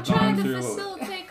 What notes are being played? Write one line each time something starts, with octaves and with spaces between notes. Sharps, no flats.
F#3
F3
G3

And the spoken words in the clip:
of trying gone to through. what- facilitate